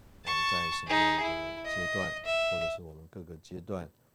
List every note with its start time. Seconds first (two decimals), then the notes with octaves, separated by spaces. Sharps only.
0.25 A5 C#6
0.87 D#4 G#4
1.22 E4
1.65 D#5
2.25 E5